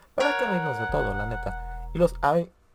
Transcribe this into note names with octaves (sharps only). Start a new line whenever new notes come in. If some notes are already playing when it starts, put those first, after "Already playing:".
A#4 C#5 F#5
E1